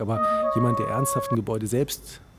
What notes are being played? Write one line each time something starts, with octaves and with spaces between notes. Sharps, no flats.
D#5
C#5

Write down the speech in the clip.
Aber mhm. jemand, der ernsthaft ein Gebäude selbst